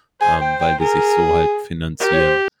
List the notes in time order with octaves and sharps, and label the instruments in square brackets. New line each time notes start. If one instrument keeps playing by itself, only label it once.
[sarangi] C5 [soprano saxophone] G#5
[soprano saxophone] G5
G5
[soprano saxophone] G#4 [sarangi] A#4
[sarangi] G4 [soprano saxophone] A#4
[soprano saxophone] C#5
C5